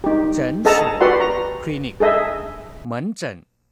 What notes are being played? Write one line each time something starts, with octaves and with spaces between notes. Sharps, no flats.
D#4 G4
G#4 A4 D#5 F#5 A5 A#5
F#4 G4 B4 D5 F#5 C6
A#5
G#4 A4 D#5 E5